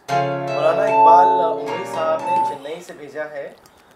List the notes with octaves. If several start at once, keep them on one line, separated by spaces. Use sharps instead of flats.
C#3 F3 A3 C#4 F5
E5
A5
B2 G3 A#3 C#4 A#5
A#5
A5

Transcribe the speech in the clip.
مولانا اقبال عمری صاحب نے چنئی سے بھیجا ہے